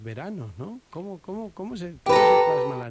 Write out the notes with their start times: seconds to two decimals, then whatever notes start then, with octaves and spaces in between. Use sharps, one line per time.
2.06 G4
2.09 B4
2.12 A#5
2.16 A4